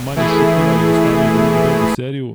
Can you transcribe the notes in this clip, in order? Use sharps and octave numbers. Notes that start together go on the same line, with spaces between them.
E3 A3 E4 G#4